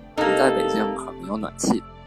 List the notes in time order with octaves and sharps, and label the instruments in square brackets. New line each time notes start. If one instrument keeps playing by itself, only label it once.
[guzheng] C3 [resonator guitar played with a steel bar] A#3 D#4 [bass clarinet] A4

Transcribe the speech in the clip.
古代北京可没有暖气，